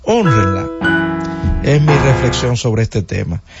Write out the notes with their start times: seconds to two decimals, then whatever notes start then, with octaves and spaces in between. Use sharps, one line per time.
0.23 E4 B4 E6 G#6
0.81 F#2 E3 E4 F#6
1.88 C#2 B2 F3 G#5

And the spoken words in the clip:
Honrenla. Es mi reflexión sobre este tema.